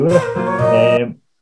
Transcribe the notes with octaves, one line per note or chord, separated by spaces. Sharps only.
A#2 C5
A#4
F#3 A#3 F4 C5
C#5
A#2 D#5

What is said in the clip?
with it. Um,